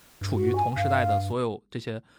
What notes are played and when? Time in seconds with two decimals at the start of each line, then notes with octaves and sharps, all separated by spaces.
0.21 G2
0.36 F#4
0.56 G#5
0.77 G2 F5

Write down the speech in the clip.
处于同时代的所有这些